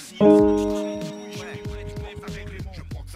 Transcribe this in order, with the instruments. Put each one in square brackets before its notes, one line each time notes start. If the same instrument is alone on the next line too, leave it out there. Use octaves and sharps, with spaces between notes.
[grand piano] G#3 D#4